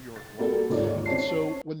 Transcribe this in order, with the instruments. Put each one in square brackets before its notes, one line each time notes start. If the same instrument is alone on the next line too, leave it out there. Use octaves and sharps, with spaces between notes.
[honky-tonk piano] A6
G3 A#3 F#4 G4 A4
D#2 G#2 F4 C#5 D5
C#4 C5 C#5 A5 C7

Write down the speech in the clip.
York law, and so when